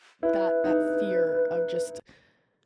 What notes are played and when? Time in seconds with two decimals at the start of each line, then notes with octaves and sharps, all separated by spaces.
0.23 E4 B4
0.64 D#4